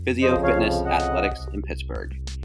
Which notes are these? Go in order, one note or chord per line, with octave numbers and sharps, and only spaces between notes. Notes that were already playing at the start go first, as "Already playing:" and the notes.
F2 C#3 F3 C5 D#5
C#5 F5
D#5 F#5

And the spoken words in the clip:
Physio Fitness Athletics in Pittsburgh.